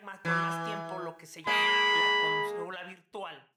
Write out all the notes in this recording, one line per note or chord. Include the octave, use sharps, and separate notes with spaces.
E3
G#3 A#3 G#4 B5